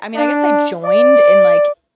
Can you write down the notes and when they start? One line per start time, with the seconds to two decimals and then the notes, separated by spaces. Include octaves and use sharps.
0.15 D4
0.83 D5